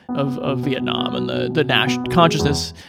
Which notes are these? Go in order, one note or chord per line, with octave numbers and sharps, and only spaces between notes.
B3
B3
B2
B3
B2
B3
B2
B2
B2
B2
B3
B2
G#3
E2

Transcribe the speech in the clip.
of, of Vietnam and the the nas- consciousness